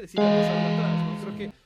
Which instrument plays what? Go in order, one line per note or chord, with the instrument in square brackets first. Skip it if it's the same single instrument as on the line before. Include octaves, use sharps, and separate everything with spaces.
[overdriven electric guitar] E3 F5 [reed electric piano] G#3